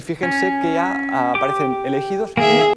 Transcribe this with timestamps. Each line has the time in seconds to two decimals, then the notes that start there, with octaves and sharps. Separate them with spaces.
0.23 C#4
1.35 G4 D6
2.37 D#3 G3 A#3 G#4 E5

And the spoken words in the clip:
fíjense que ya aparecen elegidos y